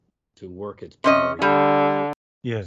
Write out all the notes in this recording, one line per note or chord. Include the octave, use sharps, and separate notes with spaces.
C3 C#4 D#5
D3 G3